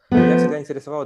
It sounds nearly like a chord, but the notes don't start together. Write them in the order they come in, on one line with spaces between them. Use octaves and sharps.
B3 A3 F3